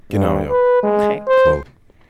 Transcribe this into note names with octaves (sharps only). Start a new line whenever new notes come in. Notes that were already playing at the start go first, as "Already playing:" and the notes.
G2
B4
G#3
C5